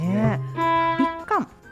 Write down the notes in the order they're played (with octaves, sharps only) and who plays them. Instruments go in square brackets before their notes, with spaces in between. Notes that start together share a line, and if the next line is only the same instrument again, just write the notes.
[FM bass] C3
[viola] E4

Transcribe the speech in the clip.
ね。一巻。